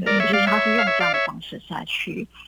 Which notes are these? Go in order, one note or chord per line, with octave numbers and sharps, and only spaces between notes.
A#4 D5
C#5 E5
D5 F5
C#5 E5
F5
C#5 E5
D5 F5
C#5 E5